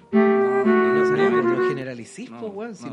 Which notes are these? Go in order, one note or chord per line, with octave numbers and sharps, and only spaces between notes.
A3 G4
A3 F#4
A#3 G4
F#4
F4
F#4